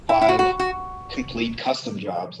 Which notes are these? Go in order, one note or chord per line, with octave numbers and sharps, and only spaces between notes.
E4
E4
F#4
F#4
F#4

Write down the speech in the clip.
five complete custom jobs.